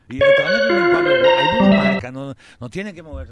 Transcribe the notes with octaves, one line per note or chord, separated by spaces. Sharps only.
C#5
F#6
F4
C5
A#5
G3
E5